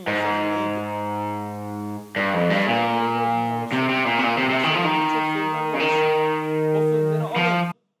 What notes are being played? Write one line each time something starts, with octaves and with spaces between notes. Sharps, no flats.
G#2
G2
F2
G2
A#2
C3
C3
A#2
C3
A#2
C3
C3
D#3
F3
D#3
C#3
D#3
F3